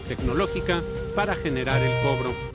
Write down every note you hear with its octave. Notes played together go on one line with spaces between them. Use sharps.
E3 G3 A#4
B2 A#4 D#5